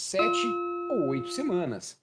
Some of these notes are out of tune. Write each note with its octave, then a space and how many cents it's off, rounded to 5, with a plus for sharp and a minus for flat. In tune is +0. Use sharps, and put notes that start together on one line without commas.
F4 +0 E6 -35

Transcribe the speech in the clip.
sete ou oito semanas.